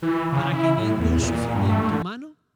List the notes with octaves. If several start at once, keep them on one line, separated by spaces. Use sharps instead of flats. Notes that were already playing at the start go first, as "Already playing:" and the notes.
E3
C#3
E4
A2
E2
A#2
G2
A3
D3